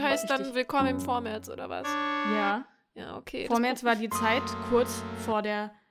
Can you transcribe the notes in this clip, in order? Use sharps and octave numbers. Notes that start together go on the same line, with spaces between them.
E5
F#2
D4 C#5
F#2 A3 A#3 C6 D#6